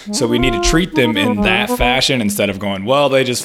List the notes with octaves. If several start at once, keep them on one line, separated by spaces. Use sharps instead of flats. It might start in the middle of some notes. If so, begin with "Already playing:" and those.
G#3
D4
D#4
D4
F4
D#4
D#4
D4
B3
G#3
F#3
G#3
B3
B3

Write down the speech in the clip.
So we need to treat them in that fashion instead of going, well, they just